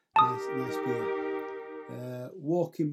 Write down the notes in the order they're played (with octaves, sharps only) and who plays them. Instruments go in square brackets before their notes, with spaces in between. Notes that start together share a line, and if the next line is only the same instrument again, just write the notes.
[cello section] D#4 G4 A#4 [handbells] A5 D#6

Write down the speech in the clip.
nice, nice beer. Uh, walking